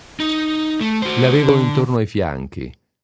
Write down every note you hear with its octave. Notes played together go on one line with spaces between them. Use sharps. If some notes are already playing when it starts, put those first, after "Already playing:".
D#4
A3
F#4 C5
D3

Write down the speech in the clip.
L'avevo intorno ai fianchi,